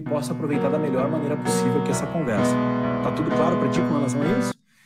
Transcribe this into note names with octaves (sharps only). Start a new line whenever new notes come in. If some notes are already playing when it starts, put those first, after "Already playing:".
B2
F#3 A#3
B2
F#3 A#3
C2
B2 G#3 B3
C2
B2 G#3 B3
B2
G3 B3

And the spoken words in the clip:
possa aproveitar da melhor maneira possível que essa conversa. Tá tudo claro para ti com relação a isso?